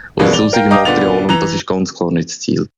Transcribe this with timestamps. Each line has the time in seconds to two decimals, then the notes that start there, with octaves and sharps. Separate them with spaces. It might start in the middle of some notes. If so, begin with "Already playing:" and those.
0.19 F2 B2 E3 G3 G#3 A#3
0.33 D5 F7 G7
0.53 A#4 F5 G5
0.71 D#5 F5 G5 A#5 D6 D#6
0.85 A#2 D3 G3 B3 A6 F7
1.29 E3 A#5 F7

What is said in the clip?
oder sausige Material und das ist ganz klar nicht das Ziel.